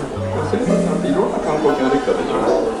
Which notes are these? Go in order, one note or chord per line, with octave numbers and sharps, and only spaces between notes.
G2 C#5
F3 G#3 C4 G4 D5 D#5
F#5 C6 E6 F#6
F#4 G4 A#4 B4 C#5 E5